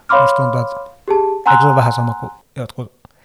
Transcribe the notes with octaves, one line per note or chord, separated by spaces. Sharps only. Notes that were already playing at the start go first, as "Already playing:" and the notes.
C#5 F5 B5 C6 D6 F6
G4 G#4 A5
F#5 G#5 A#5 C6 E6 F#6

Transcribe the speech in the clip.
Musta tuntuu, että eikö se ole vähän sama kuin jotkut